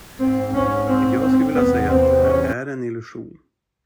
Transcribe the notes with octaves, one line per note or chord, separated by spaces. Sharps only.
G#2 C4
C#4
C4
C4
E2 C3 B3
C4
C#4